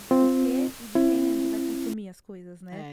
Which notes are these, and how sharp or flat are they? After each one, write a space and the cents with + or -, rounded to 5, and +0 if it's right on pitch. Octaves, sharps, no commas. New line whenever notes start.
C4 +0 F4 +0
C4 +40 E4 +25